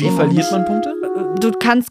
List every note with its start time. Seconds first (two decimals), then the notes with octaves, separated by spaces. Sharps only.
0.02 A#3 C#4
0.37 D#4 F4 G#4 F5
1.00 F#4